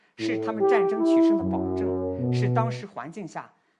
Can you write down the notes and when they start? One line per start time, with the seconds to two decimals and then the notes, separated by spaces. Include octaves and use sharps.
0.20 A2
0.61 G4
0.98 E4
1.42 F#2
2.19 B2